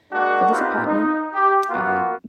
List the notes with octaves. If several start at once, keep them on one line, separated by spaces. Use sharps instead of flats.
G#3 A#3 D4 F#4
A#3 C4 D#4 F4 G4 B4
D#4
G4
A#3 B3 F4 F#4